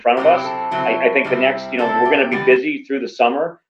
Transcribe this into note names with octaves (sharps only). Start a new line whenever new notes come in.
C3 F#3 C4 E4 G4
A4
C3 F#3 C4 E4
C3 G3 C4 E4
C3 G3 C4 E4 A4
G4
E3 G3 B3 G4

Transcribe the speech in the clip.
front of us. I, I think the next, you know, we're going to be busy through the summer,